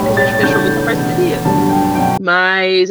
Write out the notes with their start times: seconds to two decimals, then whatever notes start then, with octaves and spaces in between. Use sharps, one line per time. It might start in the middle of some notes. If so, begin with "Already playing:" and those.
Already playing: B1 A2 G3
0.17 A6
0.42 E2 C#3 E3 A3 D4 G6
0.93 E2 B2 A3
1.45 G1 G2 F#3 A3 D4 A5
1.69 G5
1.95 B2 F#3 C#4 G5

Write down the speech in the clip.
porque a gente fechou muita parceria. Mas